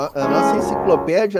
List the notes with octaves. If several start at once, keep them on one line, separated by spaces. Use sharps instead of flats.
E3 G#3 A3 C#4
C#2 F#2